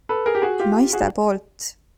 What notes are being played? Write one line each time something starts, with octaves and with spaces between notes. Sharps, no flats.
A4 B4
G#4 A#4
G4
F#4 G#4
F4 G4
F#4 G#4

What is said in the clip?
naiste poolt